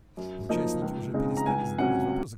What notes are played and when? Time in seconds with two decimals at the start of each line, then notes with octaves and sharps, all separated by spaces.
0.17 F#2
0.49 F3 A#3 D#4
0.82 C#2
1.14 C#3 G#3 C4 D#4
1.37 A#5
1.46 C#2 G#5
1.78 C3 F#3 C#4 F#5